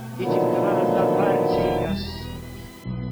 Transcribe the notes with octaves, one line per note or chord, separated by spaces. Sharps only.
A#2 D3 D#3 F3 F#3 B3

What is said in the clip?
e de casa partias.